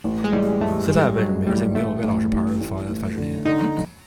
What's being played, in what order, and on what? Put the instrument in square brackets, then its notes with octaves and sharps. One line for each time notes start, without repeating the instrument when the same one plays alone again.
[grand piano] A1
[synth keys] G#3
[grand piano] A1 [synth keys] G3
[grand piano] A1 [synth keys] A3
[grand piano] G2 [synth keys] G#3
[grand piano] G2 [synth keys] F#3
[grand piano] A1 [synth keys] G3
[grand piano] A1 [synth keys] A3
[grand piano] A1
A1
A1
A1
D3
[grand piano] D3 [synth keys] D#4